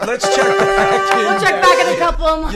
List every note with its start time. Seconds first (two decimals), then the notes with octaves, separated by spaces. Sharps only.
0.24 G4 D5
1.63 B4 C5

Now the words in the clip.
let's check back in. We'll check back in a couple of months.